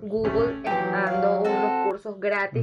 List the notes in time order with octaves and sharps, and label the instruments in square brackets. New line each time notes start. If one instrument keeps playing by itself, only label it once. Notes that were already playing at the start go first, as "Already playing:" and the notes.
[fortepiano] A3 C#4 G4
[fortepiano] A#2 E3 [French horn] F#3 [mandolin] G4
[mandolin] F5
[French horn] C4 [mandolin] F#4 A4